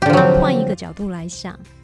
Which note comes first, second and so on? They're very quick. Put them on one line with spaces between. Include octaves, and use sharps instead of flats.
G4 D3 F3 F#3 C4